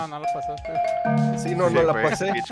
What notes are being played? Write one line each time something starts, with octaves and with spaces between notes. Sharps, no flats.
F5
E5
F5
E5
D3 F#3 A3 F5
F#5
G5
G5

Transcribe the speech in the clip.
No, no lo pasaste. Sí, no, no la pasé.